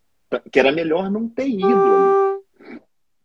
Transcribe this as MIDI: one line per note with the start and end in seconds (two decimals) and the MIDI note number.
1.63 2.33 67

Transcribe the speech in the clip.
Que era melhor não ter ido ali.